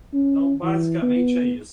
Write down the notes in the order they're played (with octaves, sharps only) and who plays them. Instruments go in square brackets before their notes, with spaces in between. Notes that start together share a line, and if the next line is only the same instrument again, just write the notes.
[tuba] C#4
E3
B3